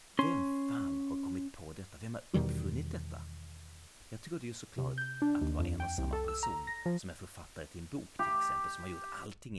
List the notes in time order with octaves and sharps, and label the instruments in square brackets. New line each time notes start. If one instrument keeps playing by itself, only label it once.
[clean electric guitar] C#4 C6
[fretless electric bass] E2 B2 D#3 G3
[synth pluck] C3
G6
D4
D#2
F2
G5
C2
A4
E6
A#5
A#6
F3
[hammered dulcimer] G4